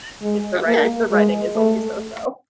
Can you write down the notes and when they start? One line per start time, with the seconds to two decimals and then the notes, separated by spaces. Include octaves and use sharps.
0.22 G#3
0.67 A#3
1.11 G#3
1.55 A3